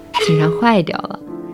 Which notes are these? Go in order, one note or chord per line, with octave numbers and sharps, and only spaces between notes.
B5
A4
G#4